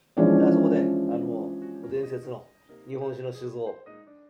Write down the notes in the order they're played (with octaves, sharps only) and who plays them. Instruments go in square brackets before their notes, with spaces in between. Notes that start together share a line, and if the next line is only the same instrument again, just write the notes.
[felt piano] E3 F3 G#3 C#4 D4 D5